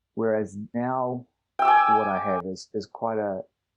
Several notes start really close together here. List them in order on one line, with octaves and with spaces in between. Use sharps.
G5 E6 D6 G#5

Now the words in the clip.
Whereas now what I have is, is quite a,